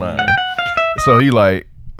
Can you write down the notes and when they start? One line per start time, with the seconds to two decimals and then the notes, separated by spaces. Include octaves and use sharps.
0.19 F#5
0.28 G5
0.38 F#5
0.59 F5
0.77 E5
0.98 D#5